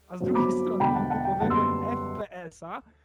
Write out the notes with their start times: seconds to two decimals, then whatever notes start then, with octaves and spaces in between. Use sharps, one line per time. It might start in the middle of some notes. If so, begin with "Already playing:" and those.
0.20 G1 G2 F#3 C4
0.35 B5 D6
0.80 E1 E2 D3 G5 B5
0.95 F#5 A5
1.10 F#5 A5
1.25 G5
1.40 F#1 F#2 D3 G3 B3 F#5 A5
1.50 C6 E6